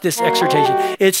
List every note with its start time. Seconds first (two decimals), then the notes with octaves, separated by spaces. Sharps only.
0.18 F#3 A3 A#3 D#4 F#4
0.42 C4
0.54 A4
0.65 G4